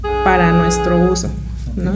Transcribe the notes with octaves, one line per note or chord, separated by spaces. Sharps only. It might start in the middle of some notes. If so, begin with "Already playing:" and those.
D3 G#4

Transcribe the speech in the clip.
para nuestro uso. ¿no?